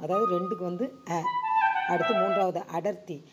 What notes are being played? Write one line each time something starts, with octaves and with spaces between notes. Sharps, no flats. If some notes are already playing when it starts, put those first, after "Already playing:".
D#6
B5
A5
A5
G5
F#5
G5
E5
E5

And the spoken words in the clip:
அதாவது ரெண்டுக்கு வந்து அ. அடுத்து மூன்றாவது அடர்த்தி.